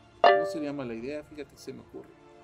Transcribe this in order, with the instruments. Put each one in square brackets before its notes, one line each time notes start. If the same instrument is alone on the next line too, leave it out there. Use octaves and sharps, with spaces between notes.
[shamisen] G4 D5 F5